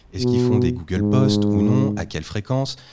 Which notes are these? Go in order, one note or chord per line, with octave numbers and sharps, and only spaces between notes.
B2
G#2